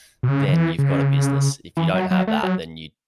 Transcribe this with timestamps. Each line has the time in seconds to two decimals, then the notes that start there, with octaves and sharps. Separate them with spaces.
0.23 B2
0.28 C#3
0.48 C#3
0.53 E3
0.79 C#3
1.77 E3
1.94 F#3
2.11 F#3
2.27 A3
2.43 F#3